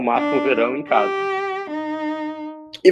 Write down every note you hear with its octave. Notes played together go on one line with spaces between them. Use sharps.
D4
G4
D#4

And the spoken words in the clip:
máximo o verão em casa. E